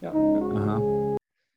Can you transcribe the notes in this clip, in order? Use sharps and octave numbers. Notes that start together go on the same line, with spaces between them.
C#2 C#3 F3 G#3 D#4
F#4
G#4